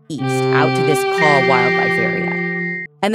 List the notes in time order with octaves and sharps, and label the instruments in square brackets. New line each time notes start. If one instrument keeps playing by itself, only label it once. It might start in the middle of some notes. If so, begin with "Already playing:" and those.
[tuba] C3 [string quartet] G4
[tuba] F3 [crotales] A#6 C7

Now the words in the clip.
east, out to this Kaw wildlife area. And